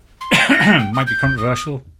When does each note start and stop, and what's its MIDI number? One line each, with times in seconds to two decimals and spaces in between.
0.21 0.44 84
0.53 0.76 94
0.79 0.93 79
0.94 1.02 87
1.07 1.35 91
1.38 1.64 87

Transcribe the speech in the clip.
Might be controversial